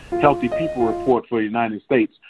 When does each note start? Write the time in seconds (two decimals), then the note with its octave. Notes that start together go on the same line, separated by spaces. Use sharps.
0.12 F4
0.52 D#5
0.80 F4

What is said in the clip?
Healthy People Report for the United States,